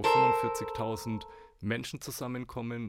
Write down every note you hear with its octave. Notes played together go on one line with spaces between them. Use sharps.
A4 A#4 C5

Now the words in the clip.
45.000 Menschen zusammenkommen